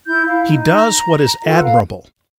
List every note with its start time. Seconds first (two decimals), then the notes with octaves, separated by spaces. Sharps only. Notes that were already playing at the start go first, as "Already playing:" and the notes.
0.07 E4 G6
0.26 E4 F5
0.47 D#4
0.70 A#5
1.44 F4 A4 B4 F#5
1.61 F5 A#5